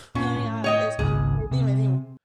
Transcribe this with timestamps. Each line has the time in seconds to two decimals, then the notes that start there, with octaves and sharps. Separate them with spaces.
0.15 A#2 C#4
0.36 A2
0.64 C#5 D#5 G5
0.99 G#1 C#2 G#4
1.51 C3